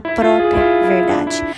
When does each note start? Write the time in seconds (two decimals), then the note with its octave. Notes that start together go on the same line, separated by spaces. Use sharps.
0.05 E4
0.22 F4
0.40 G#4
0.53 E4
0.57 F4
0.84 E4
1.09 D4
1.27 E4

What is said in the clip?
própria verdade.